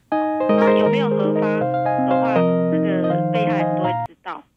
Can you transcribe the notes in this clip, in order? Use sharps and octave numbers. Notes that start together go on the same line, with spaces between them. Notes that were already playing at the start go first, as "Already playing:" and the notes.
D#4 D#5 G#5
C5
G#3 A#4 D#5
A#4
G#4 C5
D#3 A#4
G#4 C5
D#4
A#4 D#5
C3 C5 F5
F5
D#5 G#5
C4
C5 F5
F3 A#4 D#5
D#4
D#5
D#3 C5 F5
C5 F5
D#4
D#5 G#5
A#2 F5 A#5